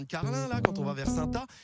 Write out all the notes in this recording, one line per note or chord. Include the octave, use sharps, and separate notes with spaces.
C#3
G2 A#2
G3
D1 B3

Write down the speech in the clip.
de Carlin, là, quand on va vers Saint-A,